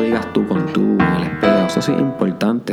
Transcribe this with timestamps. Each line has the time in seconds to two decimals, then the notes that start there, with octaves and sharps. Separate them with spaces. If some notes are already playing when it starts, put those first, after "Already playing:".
Already playing: D4
0.12 F2
0.55 D#3
1.00 D#2
1.43 B3 E4
1.88 B3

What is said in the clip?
digas tú con tú en el espejo, eso sí es importante,